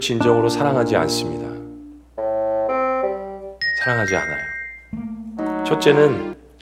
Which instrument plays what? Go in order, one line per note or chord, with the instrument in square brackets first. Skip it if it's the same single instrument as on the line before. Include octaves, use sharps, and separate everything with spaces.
[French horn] A#2 [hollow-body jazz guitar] D4
[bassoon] A2
C4
G3
[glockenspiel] A#6
G6
C7
C7
[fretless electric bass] A3 A#3
[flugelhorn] F#3 [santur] D#4
[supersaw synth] G3 F4